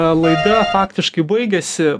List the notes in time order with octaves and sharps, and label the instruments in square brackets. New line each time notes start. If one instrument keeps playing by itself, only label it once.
[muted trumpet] D#5 [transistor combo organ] F5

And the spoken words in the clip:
laida faktiškai baigėsi.